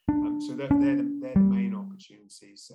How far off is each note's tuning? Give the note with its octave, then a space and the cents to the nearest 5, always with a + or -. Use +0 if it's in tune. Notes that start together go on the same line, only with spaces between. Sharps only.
D4 +15
D4 -45
G3 -10